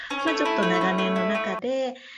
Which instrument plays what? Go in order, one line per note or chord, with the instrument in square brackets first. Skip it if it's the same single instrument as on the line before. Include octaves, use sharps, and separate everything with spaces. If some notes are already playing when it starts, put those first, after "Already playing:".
[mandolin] C#4
A3
E4
A3
C#4
A3
E4
A3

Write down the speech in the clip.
まあちょっと長年の中で、